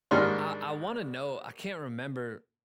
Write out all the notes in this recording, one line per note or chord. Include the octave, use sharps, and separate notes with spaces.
G#2 D#3 G3 D4 C6 F6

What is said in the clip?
I, I want to know, I can't remember